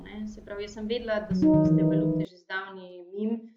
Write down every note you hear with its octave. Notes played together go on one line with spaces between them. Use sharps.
F#3
D#4
D#3
E3